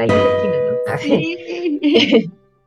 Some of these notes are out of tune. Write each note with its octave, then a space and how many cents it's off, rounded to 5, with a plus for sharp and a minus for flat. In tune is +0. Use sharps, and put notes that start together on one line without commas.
B4 +0 D#5 +10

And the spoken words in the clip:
ahí en esa esquina, ¿no? Así. Sí.